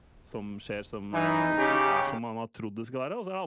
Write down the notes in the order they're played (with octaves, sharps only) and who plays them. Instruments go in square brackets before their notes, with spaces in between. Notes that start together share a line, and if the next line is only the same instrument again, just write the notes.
[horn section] E3 [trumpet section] D#4
[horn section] C#3 C#4 G4